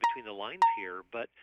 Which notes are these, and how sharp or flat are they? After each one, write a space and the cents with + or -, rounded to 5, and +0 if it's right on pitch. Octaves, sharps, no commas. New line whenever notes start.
A#5 +0
A#5 -25